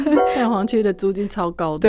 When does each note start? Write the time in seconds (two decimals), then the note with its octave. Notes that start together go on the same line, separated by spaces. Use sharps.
0.15 F4 G4 B4 C#5 E5 F#5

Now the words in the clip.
蛋黄区的租金超高的。